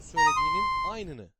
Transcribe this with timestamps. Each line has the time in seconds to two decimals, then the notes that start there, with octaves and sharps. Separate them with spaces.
0.17 A#5
0.27 D#6
0.36 C6